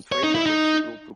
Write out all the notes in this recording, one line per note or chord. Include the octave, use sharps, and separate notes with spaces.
C#5
D#4
E4
D#4